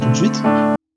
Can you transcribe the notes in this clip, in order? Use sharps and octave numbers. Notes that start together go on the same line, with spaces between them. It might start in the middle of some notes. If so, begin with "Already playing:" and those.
Already playing: D3 A3 C4
A2 A3 D4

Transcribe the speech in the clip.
tout de suite.